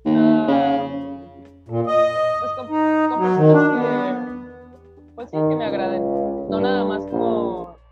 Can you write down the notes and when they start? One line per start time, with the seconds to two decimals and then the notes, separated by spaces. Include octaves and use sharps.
0.06 D#2
0.48 C#3
1.68 A#2
1.87 D#5
2.69 D#4
3.17 F#3
3.36 D#3
3.53 D4
3.74 B3
5.33 D#3
5.65 C#2
6.49 G2
7.12 A#1